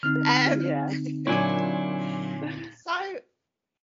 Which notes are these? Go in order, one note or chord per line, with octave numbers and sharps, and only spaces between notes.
D3 C4 D#4 F6
A#2 F#3 D4 E4 C#5 G#5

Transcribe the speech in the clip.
Um, yeah. so,